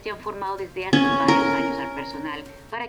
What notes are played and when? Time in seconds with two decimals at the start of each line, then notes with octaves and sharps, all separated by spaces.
0.93 C#4
1.28 A#4